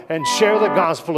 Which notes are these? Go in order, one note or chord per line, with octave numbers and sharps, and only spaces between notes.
G3 B3 D4 B5